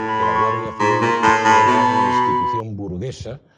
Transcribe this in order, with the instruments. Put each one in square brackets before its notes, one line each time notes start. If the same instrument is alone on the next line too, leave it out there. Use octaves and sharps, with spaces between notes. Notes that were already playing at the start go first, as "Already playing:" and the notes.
Already playing: [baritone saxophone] A2
[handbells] B5
C6
C#6
[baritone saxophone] G#2
A#2
[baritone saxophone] A2 [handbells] C6
[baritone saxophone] A2 [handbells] B5
[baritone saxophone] B2 [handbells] A5
[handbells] A#5
B5
C6
B5